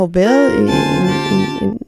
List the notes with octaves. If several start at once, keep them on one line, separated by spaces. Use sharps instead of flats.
F4 A#4
D3 A#3 C#4 C5 G#5 A5
G4 A5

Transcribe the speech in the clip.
jo været øh, en, en, en,